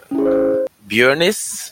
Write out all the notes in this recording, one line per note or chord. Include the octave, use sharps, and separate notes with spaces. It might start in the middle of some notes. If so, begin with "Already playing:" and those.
C#4 E4 G#4 C5 C#5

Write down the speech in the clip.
Bjørnis.